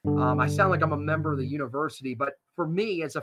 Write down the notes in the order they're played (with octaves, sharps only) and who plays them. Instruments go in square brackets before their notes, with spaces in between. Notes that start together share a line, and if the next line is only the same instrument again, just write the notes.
[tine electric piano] G2 D3